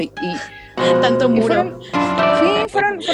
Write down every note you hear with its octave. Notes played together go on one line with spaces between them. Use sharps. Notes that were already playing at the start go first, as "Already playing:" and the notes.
G#5
B2 F3 G#3 F#5
F#2 D4 E4 F4
G3 F#4 G4 D5 E5